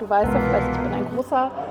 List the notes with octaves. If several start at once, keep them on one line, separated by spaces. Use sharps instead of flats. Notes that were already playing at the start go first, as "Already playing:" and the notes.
C2 B2 E3 G#3 B3 F4 A4 A#4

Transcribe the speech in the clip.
Du weißt ja vielleicht, ich bin ein großer